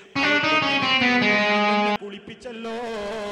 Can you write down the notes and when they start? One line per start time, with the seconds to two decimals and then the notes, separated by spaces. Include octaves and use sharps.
0.16 C#4
0.23 D4
0.44 D#4
0.62 C#4
0.82 C4
1.01 B3
1.22 G#3